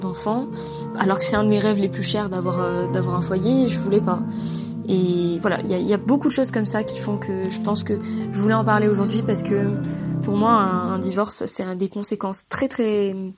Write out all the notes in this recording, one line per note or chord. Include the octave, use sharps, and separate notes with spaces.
D2 A#4
D3 F3 A3
D2 A#4
D3 F3 A3
E2 C5
C3 F3
E2
C3 F3
D2
C3 F3
C5
D2 A#4
C3 F3
E2
E3 G3
E2 C4
A#3
E3 G3
A3
A2 A#3
E3 G3
A2
E3 G3
F2 E4
F4
C3 F3 A3
A4
F2 A#4
C3 F3 A3
D2
C3 G3
D2 A#4
C5
C3 G3 A#4
A4
G2
F3 A3
G2
F3 A3
C2 G4
C3 G3
C2 A#3
A3
C3 G3
A#3
E2 C4
E4
C3 E3 G3 C4
D4
E2 D4
C3 E3 G3
G2 D4
C4
F3 A3 A#3
A#3
G2 A#3
C4
F3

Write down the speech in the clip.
d'enfants, alors que c'est un de mes rêves les plus chers d'avoir euh, un foyer, je voulais pas. Et voilà, il y a, beaucoup de choses comme ça qui font que je pense que je voulais en parler aujourd'hui parce que pour moi, un, divorce, c'est des conséquences très très